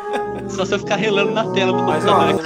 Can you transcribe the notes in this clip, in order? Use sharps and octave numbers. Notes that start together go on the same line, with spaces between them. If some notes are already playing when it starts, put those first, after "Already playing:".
Already playing: G#4
C#2 B2 G3
E2 C3 D#3 F#3 A3 G#4
A4
E2 B2 F#3
G#4
A#2 G3 G#4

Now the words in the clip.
Só se eu ficar relando na tela do Mas ó, computador.